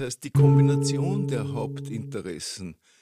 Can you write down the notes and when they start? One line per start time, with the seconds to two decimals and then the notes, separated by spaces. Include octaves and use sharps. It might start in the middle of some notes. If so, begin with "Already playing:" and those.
0.35 C#3 A4